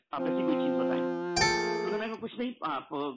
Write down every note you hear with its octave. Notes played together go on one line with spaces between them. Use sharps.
F3 C4
A3 A#3 G#4 A4 G5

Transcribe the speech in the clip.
आप ऐसी कोई चीज़ बताएँ। तो उन्होंने कहा कुछ नहीं आप